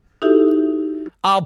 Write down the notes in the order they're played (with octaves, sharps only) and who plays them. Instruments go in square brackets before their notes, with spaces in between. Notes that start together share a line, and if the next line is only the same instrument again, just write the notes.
[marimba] D#4 E4 F#4 G4 A4 E5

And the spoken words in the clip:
I'll